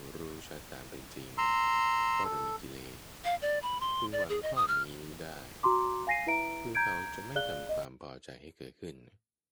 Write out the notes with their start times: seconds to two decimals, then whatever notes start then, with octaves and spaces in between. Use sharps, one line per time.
1.38 A#5 C6 E6
2.24 A4
3.25 F5
3.42 D5
3.63 B5
3.80 C6
4.12 D5
4.29 G#4
4.42 D#5
4.56 D#6
4.68 F6
5.63 F#4 A#5 C6 D6
6.07 F5 G#5 A#6 C7 D#7
6.27 E4 B4 E5 A#5 D7
6.75 A#5 G6 G#6 D7
7.35 G#4 D5 F5 F#6 G7
7.69 D#5